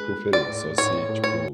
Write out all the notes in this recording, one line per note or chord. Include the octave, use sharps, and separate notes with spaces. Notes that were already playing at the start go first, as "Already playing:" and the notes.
Already playing: G#3 B4
G#3
D5
A2
A2 C#5
A2
C#5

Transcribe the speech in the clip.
conferência. Só se, tipo,